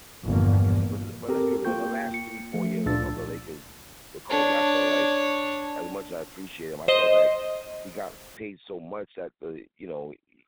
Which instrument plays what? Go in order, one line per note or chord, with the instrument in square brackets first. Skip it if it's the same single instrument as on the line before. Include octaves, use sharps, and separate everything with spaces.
[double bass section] G1 E2 A#2 F3 A#3
[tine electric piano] C4 G4 A4 A#4 A#5
A#3 F4 G5 C#6 G6
C#7
F3 A3
C#2 A#2 D4 F4 E6 A6
[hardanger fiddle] D4 C#5
[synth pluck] C5 D#5